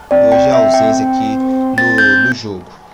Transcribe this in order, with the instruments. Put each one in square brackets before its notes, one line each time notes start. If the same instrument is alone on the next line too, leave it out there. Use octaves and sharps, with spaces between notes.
[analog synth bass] C4 [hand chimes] D5
[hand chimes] G5
E5
G5
[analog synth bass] C4 [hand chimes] A6
[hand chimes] G6